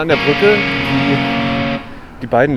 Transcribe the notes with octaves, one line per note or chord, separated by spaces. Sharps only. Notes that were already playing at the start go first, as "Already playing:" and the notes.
A#3 C#4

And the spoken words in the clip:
an der Brücke, die die beiden